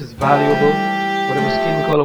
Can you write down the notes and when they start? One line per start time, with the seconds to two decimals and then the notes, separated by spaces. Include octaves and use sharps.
0.21 F3 A3 G4
0.50 E3 G3
1.37 F3 A3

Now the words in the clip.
is valuable. Whatever skin color,